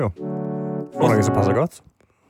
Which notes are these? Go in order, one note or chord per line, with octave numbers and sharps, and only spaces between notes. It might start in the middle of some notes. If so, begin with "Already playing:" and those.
D3 F#3 A3
B2 G#3 C#4 F#4